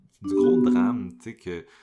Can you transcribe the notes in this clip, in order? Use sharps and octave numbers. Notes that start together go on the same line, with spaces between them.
D4
G4
B3
F#4
B3